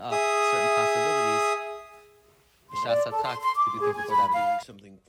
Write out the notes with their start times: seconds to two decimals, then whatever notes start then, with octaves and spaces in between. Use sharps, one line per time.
0.11 G#4 E5 D#6
2.69 C6
2.87 D5
3.11 A4
3.23 C6
3.41 C6
3.56 D6
3.79 G#4
3.94 G#5
4.09 B5
4.32 F5